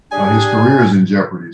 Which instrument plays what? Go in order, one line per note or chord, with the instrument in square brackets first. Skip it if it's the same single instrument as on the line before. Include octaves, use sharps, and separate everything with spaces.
[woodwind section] G3 D4 G#4 [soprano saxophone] G#5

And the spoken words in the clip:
uh, his career is in jeopardy.